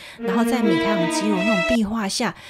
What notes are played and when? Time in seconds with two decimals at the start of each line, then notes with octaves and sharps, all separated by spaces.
0.20 A#3
0.63 E4
0.99 D#4
1.35 E5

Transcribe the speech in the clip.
然后在米开朗基罗那种壁画下，